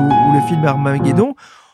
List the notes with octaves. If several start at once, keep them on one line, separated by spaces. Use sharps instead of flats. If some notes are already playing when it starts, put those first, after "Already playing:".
Already playing: A#2 F#5
G#5
A#2 F3